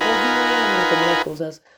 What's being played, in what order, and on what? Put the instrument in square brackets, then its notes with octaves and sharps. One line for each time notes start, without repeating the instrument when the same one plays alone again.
[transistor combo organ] D#4 F4 A#4 B4 F#5 G#5